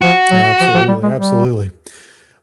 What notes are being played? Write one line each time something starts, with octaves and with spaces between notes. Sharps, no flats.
F3 F#4
F#3
F3
F3
G3
G#3
G3